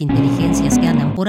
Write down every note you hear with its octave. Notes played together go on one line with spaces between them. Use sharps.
B1 A#2 C#4
A#1 G#2 C#4
A#1 G#2 B3
A#3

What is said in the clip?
inteligencias que andan por